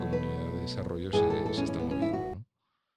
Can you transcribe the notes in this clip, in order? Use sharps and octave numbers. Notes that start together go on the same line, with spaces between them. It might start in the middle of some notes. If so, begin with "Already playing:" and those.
Already playing: B2 F#3 A3
B4
A2 E3 G#3 G#4
A4
A4
C#4
C#4
B3
C#4
E4
F#4